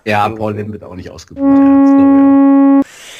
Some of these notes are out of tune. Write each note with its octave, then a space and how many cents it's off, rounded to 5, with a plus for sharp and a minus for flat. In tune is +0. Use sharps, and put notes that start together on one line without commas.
C#4 -10